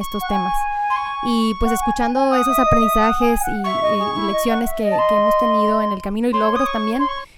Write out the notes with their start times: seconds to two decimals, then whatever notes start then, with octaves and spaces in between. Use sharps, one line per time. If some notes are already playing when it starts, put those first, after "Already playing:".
Already playing: C#6
0.20 F#5
0.30 G#5
0.90 C6
0.96 C#6
1.64 F#5
1.80 G#5
1.98 G#5
2.14 G#5
2.31 F#5 D#6
2.48 E5
2.64 D#5
2.80 E5
2.98 F#5
3.19 G#5
3.38 G#5
3.42 F#5
3.64 E5 C#6
3.81 D#5
3.98 G#4
4.15 E4
4.31 D#5
4.48 F#5
4.65 E5
4.81 D#5
4.92 A5
4.98 C6
6.32 C#5 C6
6.56 D#6
6.66 C#6
6.99 C6
7.09 C#6